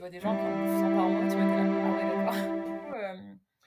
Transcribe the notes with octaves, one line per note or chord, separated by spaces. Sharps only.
G3 E4